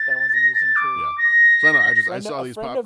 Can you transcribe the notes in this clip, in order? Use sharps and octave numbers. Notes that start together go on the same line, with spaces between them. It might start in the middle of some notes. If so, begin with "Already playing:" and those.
Already playing: A6
A#6
A6
D6
A#6